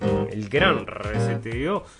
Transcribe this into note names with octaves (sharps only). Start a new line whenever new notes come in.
G#2 D#3 G3
F#2 C#3 E3 G#3 C#4
A#2 G3 A#3 C#4